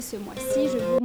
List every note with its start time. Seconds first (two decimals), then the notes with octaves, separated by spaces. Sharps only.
0.37 C4
0.50 G#3
0.65 F#3
0.79 F3